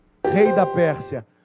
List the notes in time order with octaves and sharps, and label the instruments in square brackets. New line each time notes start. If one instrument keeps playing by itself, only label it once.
[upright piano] G4
C5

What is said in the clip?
rei da Pérsia,